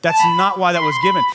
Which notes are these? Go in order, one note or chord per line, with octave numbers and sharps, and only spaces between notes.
A5
B5
C6
B5
C6
B5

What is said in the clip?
That's not why that was given.